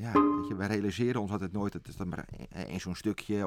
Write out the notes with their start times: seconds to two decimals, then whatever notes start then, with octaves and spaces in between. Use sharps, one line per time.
0.15 D4 G#4 C6 D#6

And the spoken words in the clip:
Ja, weet je, wij realiseren ons altijd nooit, het is dan maar één zo'n stukje